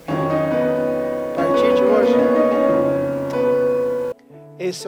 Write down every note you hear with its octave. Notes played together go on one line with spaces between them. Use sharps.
F2 D#3 F#3 C#4 C#5
D#4 D#5
B3 B4
F2 F3 C#4 C#5
B3 B4
B3 B4
A#3 A#4
B3 B4
D#5
C#4 C#5
D#4 D#5
C#4 C#5
F#1 F2 F3
B3 B4